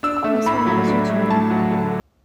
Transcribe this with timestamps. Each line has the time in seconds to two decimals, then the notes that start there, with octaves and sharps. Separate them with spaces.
0.03 D4 E6
0.24 A3
0.46 A2 B5
0.66 F#3
0.87 D4
1.09 A3
1.29 A2 A5
1.50 F#3
1.72 D3